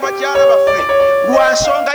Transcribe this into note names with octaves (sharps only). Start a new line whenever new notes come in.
G4
C#5
D5
D5
C#5
D5
D#5
F5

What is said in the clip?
bakyala baffe lwa nsonga